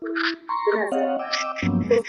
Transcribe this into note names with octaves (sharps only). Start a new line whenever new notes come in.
E4
A#5 C6 C#6
C4 C#5 D#5 F5 F#5
D#5 G5 D6 E6
G2 F3 F#3 A#3 B3 C#4
G#3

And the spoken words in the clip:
کنیم به نظر من.